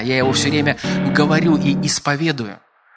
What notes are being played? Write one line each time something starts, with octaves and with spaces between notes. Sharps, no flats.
G#2 D3 A#3
D2 F#3 C#4 D4